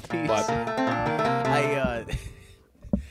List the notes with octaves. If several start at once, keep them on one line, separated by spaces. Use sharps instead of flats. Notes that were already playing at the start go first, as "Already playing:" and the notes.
A#2
A3
A#2 A#3
A3
C4
A#2 D4
D#3 A#3
A3
C3 A#3
C3 A3
A3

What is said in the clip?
but I uh